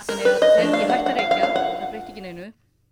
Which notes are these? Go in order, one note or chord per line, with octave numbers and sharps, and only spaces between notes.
A#4
B4
D#5
F3 A3 D4
F5
F#5
F#5
F5
F5
F5
F#5